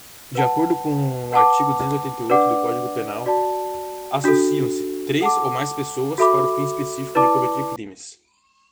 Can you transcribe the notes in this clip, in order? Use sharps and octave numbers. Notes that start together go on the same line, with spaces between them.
B4 F#5 A5
B4 F#5 A5 D6
D4 B4 D5 F#5 D6
F#4 D5 A5
D4 F#4 A4
A4 F#5 A5 D6
F#4 A4 E5 B5 D6
E4 B4 D5 A5 D6